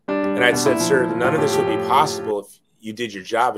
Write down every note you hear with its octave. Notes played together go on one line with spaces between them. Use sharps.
G3 D4
G3
G3
B2
A#2 E4
F3
F3
F3
A2 F4
A2 G4
F3 G4
A2